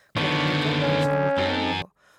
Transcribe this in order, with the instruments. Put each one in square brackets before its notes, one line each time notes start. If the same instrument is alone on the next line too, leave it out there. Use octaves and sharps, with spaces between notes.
[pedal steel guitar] D3 A4 C#5 [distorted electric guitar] D#3 B3
[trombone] C#4
[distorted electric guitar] F#2 [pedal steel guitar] C4 D#4 A4